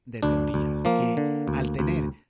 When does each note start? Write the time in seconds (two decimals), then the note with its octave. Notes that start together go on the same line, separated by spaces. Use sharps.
0.23 D2 D4
0.54 D2
0.85 F3 A#3
1.17 D3
1.48 D2
1.79 D2